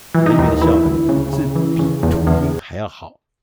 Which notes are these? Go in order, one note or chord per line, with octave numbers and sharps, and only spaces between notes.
E3
D#4
D#2
E3 E4
D2
C#3
C#3
E3
C#3
E2
E2